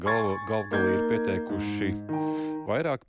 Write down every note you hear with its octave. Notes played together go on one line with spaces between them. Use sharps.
G#5 C6 C#6 G#6 A6
A#3 D#4 G6 G#6
G#2
D#3 G5